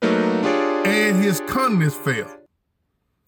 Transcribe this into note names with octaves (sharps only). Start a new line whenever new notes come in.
F#3 A3 A#3 D#4 A#4 B4
D4 F4 G4 G#4 C#5 D5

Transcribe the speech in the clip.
and his countenance fell.